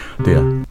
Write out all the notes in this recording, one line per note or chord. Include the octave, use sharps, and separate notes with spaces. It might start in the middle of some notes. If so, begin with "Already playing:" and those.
C3